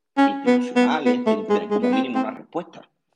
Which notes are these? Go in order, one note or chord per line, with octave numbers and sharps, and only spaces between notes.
C#4
B3
B3
B3
A3
G#3
G#3
B3
C4
C4